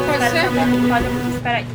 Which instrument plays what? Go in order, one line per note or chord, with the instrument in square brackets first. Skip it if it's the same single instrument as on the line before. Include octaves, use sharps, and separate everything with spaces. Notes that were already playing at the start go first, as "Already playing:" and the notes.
Already playing: [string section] B3 [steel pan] F#4 C#5 G#5 C#6